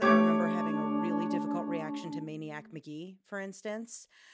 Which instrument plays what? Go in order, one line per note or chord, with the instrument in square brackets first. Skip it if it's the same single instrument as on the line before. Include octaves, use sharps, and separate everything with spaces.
[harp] A3 G4 [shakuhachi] D4 [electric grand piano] C#5 D6 G#6